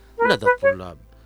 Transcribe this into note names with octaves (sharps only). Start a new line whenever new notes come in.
A#4
B4
B4
C#5